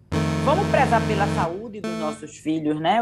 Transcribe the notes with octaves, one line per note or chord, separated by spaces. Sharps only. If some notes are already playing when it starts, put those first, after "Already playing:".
F2 D#3 A3
A3